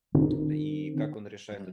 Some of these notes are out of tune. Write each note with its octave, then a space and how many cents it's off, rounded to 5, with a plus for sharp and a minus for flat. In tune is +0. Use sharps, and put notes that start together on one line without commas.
D#3 -40 C4 +0